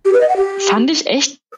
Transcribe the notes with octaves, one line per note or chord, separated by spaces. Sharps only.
G4
B4
D#5
F#5
G4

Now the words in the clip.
Fand ich echt